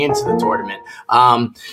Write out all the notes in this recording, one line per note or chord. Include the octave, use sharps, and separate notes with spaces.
G#4 G#5
F3 A#3 A4 A5
A#4 A#5
A#5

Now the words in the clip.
into the tournament. Um,